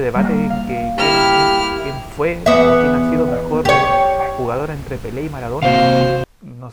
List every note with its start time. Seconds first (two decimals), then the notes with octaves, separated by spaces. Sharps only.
0.15 G3 A#3
0.50 F5
0.98 E4 G4 A#4 F6
2.46 E2 B3 E5
3.65 G4 C#5
5.62 C3 A#3 F#4 C5 F5